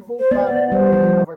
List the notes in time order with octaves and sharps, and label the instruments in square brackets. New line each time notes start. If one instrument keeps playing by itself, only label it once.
[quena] C5
[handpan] B3 [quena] D5
[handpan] G3 [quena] C5
[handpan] F3